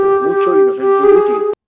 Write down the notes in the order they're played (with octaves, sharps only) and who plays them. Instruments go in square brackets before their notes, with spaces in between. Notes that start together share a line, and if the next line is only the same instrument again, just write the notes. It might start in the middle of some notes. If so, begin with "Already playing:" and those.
Already playing: [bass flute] G4
G4
G4
G#4